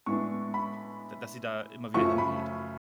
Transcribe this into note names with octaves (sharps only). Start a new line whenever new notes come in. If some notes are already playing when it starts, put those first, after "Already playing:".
A2 G#3 B3 D4 C#6
B5
F#2 C#3 F3 A3 C#6
B5